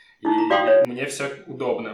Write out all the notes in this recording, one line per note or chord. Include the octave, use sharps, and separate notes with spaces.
D#4 E4
A#5
F#4 D5 F5 G5 C6 D#6
C#5